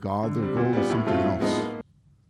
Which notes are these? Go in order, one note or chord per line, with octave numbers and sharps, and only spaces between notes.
D3
G3 C4
A#2
G3 B3
A2
F#3 A3 C4 F4
A2
F3 G#3 B3 D#4
A#3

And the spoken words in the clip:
God, their goal is something else,